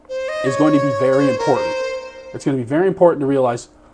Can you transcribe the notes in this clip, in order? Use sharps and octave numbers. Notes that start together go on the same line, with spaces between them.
C5
D#5
C#5
C#5
C5
A#4
C5